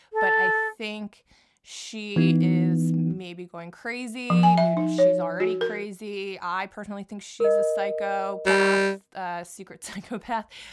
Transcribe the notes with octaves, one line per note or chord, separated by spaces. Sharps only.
A4
E3 B3 D#4
F3
G#5
E5
D#4
C#5
F#4
A#4
A#4 D#5
G3